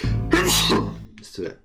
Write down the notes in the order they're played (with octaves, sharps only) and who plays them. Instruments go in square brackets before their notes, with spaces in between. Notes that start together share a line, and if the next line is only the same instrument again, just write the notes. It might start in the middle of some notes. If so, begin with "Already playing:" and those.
[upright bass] A1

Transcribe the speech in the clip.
失礼。